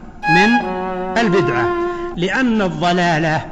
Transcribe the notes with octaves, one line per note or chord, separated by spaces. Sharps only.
G#5
F#3
F4